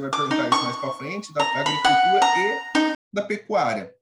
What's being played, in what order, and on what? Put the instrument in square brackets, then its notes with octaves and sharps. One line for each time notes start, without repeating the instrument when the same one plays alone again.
[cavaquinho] D6
D#4
C#6
A#5
B5
F#5
A#5
D#4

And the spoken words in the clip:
vai perguntar isso mais para frente, da agricultura e da pecuária.